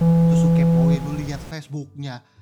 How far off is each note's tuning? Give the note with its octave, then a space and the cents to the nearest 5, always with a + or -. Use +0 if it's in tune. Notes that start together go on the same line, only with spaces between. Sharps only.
E3 +25